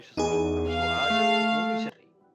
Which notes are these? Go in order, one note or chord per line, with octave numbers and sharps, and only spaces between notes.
E2 D#4 G#4
F5
A3